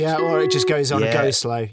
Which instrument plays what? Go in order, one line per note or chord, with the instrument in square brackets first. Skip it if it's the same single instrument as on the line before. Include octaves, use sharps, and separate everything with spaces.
[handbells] F#4